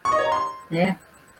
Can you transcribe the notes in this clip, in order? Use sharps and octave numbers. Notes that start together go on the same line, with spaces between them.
C#6
D#5
C#5
A#5
C6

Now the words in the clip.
Né?